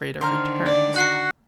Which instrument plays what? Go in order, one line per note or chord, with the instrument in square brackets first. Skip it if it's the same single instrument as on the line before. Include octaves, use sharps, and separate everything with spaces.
[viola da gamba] D3 D#3 [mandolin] C5 A#5 F6
[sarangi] D5
[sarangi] F#4 [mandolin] F#5 A#5 [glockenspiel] F#6 C7 C#7